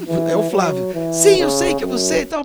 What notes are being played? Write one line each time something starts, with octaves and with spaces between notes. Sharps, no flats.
E3
F#3
E3
C#3
F#2